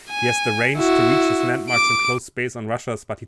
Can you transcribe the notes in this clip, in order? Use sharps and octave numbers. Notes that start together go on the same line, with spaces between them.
G#5
E4 F#4
D6 D7